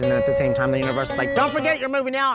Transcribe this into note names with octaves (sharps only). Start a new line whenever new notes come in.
C#4
D4
C#4
D4
C#4
C4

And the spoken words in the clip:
And then at the same time, the universe is like, don't forget you're moving out.